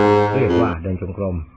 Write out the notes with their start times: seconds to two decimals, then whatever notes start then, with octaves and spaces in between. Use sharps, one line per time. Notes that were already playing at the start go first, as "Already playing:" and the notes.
Already playing: G#2
0.48 F2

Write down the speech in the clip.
เรียกว่าเดินจงกรม